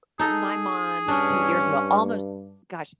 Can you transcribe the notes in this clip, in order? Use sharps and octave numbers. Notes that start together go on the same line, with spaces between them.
D#4 G#4 A4
G2 C#4 D4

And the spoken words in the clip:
my mom two years ago, almost, gosh,